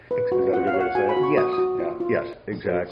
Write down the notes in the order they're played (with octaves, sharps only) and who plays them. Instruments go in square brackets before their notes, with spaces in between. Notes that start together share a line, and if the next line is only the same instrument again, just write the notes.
[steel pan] B4
F#4
F4 F#5
F5
C#5
F#5
F#4 G#5
B5
F#4
C#6
F#4 D#6
D#6
F#4
F4
F4